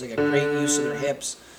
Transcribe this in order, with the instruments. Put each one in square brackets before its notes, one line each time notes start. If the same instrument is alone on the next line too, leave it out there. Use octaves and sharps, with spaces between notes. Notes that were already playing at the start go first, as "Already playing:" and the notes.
[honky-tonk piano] D3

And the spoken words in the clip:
They got great use of their hips.